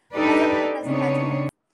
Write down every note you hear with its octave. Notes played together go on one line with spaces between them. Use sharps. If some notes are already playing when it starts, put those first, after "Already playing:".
D4 D#4 G4 A4 B4 D5
C#3 B3 C4 D4 D#4 C#5